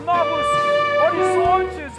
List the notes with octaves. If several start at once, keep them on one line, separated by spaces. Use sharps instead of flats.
D5
F#4